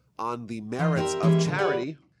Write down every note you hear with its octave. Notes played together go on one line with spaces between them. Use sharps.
E3 F4 C5 D#5
C4 G4 A#4 C#5 E5
E3 G#3 A#3 C#4 G4 E5
A#2 D3 G#3
G4 G#4 B4 C#5 D5 F#5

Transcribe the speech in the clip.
on the merits of charity.